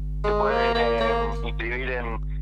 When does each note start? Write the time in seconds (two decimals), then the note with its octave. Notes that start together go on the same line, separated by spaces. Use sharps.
0.24 G#3
0.49 A#3
0.75 A#3
1.00 A#3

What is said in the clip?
se puede inscribir en